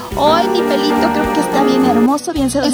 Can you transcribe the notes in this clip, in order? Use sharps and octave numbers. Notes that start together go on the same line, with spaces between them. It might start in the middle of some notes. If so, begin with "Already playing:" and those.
G3
A#3 D4 G4 A#4
G3
A#3 D4 G4 A#4
G3
A#3 D4 G4 A#4
G3
A#3 D4 G4 A#4
F3
A#3 D4 G#4
F3
A#3 D4 G#4